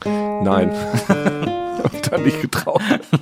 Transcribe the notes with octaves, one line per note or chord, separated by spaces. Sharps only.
G#3
G#3
D3
F4
D4
D#3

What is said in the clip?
Nein. Hab dann nicht getraut.